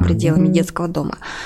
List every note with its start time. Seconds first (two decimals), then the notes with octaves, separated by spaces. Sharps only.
0.01 F2
0.12 A2
0.24 D3
0.36 F#3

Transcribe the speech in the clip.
пределами детского дома.